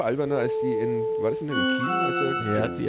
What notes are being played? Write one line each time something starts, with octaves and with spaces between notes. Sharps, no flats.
A4
C4 C#6 F#6
F3 F#5 E6
F2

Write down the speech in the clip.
alberner als die in, war das in den Kiel, als er ja, die,